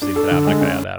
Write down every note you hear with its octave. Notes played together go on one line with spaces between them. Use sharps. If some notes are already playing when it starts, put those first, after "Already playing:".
D4
A4
D3
G#3
C#4